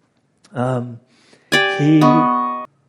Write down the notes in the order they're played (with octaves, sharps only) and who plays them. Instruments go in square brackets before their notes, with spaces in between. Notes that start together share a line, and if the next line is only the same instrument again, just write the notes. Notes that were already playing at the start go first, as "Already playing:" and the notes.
[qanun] G4 D5 G#5
[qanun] B3 [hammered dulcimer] D#5 C#6